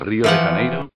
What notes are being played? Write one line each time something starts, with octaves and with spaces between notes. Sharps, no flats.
E3 F3 F#5